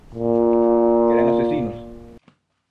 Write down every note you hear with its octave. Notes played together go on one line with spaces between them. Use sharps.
A#2